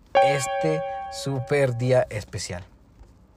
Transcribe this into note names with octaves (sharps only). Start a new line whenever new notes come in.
C#5 G5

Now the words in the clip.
este super día especial.